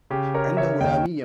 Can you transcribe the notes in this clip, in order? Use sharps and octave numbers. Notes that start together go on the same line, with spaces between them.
C#3 G4
A#4 C#5
C#3
C#5 E5
D#2 D#5 G5